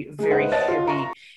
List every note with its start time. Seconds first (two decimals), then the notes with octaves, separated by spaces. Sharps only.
0.19 G#3 D#4
0.30 B4 C5 D#5 F#5
0.52 C#5 D#5 A5 A6
0.68 F4
0.87 A#5 C#6